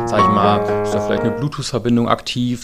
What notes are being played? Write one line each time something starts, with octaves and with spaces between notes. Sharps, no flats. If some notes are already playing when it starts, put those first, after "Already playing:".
Already playing: A#2
F#3 C#6
G#2
G#2
G#2
A#3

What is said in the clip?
Sag ich mal, ist da vielleicht eine Bluetooth-Verbindung aktiv?